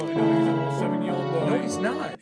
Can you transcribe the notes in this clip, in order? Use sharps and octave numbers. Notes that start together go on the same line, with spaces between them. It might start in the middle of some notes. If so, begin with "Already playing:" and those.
Already playing: E4
C#3 E3 A3
C#3
F#3 A3 D4
C#3 F#4
F#3 A3 D4
F#2 F#4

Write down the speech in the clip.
old. No, he's a little seven-year-old boy. no, he's not.